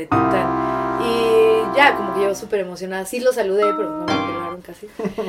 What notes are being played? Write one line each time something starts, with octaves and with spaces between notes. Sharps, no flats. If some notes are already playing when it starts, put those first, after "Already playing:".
C2 E4 F4 G4 D#6
D#4 E6
G2 D#3 C#4 C6 D6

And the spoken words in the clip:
de Titán. Y ya, como que yo súper emocionada. Sí lo saludé, pero no me pelaron casi.